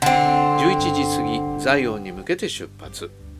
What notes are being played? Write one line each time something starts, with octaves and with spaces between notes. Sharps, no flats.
D3 C4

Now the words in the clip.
11時過ぎザイオンに向けて出発